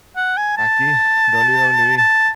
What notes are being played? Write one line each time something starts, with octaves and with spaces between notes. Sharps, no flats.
F#5
G#5
A5
A5